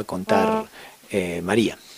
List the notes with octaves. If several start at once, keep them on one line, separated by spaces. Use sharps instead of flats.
A3